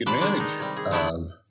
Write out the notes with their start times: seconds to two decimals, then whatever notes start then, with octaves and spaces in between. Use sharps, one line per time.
0.06 C3 E3 B4 C5 D5 A5
0.21 D#3 G#3 D4
0.40 D#4
0.60 C3 G3
0.77 G#4
0.92 D3 A3 B3 D4 E4 B4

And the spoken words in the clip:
advantage of